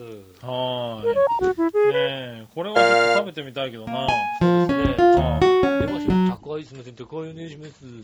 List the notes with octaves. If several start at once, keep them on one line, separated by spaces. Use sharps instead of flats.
A#4
C#5
A#5
F#4
E4
G#4
B4
A#2 F5 F6
A#3
G#5
F3
C#4
F4
D#2
F#4
C#4
D4
F#3